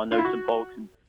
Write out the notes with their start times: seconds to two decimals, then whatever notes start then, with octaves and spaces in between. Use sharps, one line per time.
0.12 F4
0.18 E4
0.25 F#4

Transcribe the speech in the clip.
I know some folks in